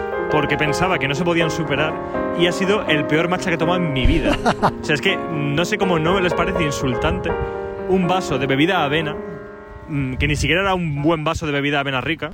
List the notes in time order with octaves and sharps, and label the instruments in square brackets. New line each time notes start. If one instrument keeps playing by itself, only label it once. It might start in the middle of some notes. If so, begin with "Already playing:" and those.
Already playing: [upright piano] G#3 G4 A#4
G#4 C5
F3
G#4 C5
G#3
F4 G#4
F3 G#4 C5
C3
F3
D#3 G#4 C5
G2
C#4 F4
G2
G3 C4 D#4
G3
C#4
G2
F3 C4 D#4
F3
C3
C3 C4 D#4
C3
C3
G#3
A#2
A#2
G#3 C#4 F4
A#2
G#3
G#3 G4 A#4
A#2 G#4 C5
G#3 A#4 C#5
G#3 A#4 C#5
F3
G#4 C5
G#3
G2 G4 A#4
G3
G3
G3 C#4 F4
G3
G3
G2
G#3